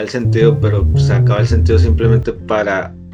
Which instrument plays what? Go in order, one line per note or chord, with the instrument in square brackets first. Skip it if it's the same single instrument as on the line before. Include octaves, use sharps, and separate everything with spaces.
[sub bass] A2
D3
G#2
D#2
C#3
B2
A#2
E2
F2
D#2
B2